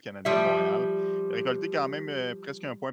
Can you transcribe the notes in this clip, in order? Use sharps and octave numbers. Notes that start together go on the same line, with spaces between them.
F3 G3 E5